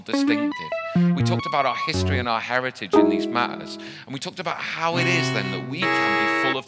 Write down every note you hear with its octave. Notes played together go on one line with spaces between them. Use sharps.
C#4
D4
B5
E5
F3
A#2
C#6
F#2
G#3 D#4 E4 F#4 G#4
C3 F#4
E4 G#4 A#4 C#5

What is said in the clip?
distinctive. We talked about our history and our heritage in these matters. And we talked about how it is then that we can be full of